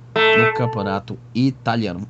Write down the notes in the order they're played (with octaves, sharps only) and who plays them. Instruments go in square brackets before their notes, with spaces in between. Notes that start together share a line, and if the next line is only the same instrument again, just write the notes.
[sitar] A3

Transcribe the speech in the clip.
no campeonato italiano.